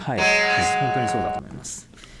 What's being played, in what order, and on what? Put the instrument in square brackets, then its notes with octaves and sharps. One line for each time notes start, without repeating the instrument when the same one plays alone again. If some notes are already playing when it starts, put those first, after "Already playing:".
[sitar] F#3 G#3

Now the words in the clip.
はい、はい。本当にそうだと思います。